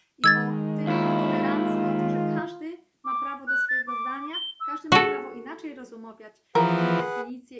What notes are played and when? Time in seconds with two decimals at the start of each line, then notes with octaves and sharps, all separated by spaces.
0.24 D#3 G#3 E6 G#6 A6
0.87 D#2 E4 F4
3.05 D6
3.48 F#6
3.69 A6
3.88 D6
4.33 G7
4.60 E6
4.92 F#4 A4
6.55 E3 F3 G#4 A#4 B4 F#5